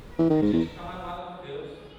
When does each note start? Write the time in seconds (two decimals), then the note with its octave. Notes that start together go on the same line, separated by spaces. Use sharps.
0.19 E3
0.30 D#3
0.42 G#2
0.53 E2